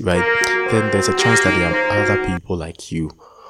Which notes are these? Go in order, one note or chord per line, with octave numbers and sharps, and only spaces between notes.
A#3 A#4
F#4
C4 C5
F#4
A#3 G4
D#4
A#3 C5
F#4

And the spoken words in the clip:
right then there's a chance that there are other people like you